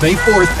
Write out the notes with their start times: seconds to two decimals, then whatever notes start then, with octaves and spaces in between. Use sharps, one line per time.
0.17 B4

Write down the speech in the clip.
May 4th